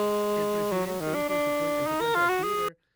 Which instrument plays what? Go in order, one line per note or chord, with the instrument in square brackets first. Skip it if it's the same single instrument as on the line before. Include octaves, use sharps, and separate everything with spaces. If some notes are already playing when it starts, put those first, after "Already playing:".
Already playing: [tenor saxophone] G#3
F#3
F#3
D#3
D4
D4
D#4
A#4
F4
F#4
G#4